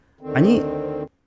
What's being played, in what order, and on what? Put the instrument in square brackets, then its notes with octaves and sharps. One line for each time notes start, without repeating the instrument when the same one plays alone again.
[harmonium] D2 D3 D#3 C4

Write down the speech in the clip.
Они